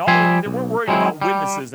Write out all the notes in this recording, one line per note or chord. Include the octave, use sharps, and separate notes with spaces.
F3 G3 E5 G#5 C6
B1
F#3 G#3 C4 E4
G3